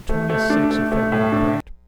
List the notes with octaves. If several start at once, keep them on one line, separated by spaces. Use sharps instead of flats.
A3
A3
D4
A3
A3
A2
D4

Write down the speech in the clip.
26th of February, correct?